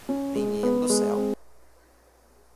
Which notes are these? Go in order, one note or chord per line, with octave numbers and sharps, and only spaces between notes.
C#4
G#3
B3
G#3
C4